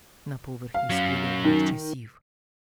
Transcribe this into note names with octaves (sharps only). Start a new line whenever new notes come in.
F5
F#3 C#4
D#3